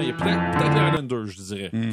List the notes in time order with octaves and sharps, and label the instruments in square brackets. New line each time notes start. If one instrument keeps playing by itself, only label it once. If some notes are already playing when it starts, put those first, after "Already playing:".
Already playing: [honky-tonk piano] E3
F2
D3